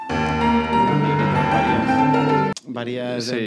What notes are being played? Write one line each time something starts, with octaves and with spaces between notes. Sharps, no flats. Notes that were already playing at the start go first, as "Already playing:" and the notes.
Already playing: A5
D#2
D#2
A#3 A#5
A#3
G3 A#5
D3
G2
G1
D#2 A5
D#3 G5
A2 A5
C4
G5
D3 A5
D3 A#4
G3 A4